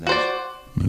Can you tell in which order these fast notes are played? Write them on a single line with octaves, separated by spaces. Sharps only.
F#4 C5 D5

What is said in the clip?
demás. Muy